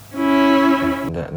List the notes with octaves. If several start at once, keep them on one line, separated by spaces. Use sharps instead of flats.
C#4 E4